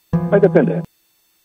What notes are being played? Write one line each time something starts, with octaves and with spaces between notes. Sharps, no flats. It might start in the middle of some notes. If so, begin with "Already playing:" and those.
E3 F3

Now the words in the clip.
vai depender.